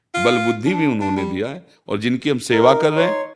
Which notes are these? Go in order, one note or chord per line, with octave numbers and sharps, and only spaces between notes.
F4
D4
D4
G3
D#4 A#4
C#5 C6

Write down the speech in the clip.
बल बुद्धि भी उन्होंने दिया है और जिनकी हम सेवा कर रहे हैं,